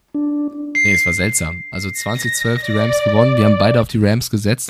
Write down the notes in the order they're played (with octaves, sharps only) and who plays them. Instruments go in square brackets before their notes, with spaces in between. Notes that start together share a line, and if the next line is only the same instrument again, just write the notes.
[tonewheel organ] D4
[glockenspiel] C7
[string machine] A#6
D5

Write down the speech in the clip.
Nee, es war seltsam. Also 2012 die Rams gewonnen. Wir haben beide auf die Rams gesetzt.